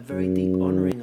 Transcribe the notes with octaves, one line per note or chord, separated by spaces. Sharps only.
F#2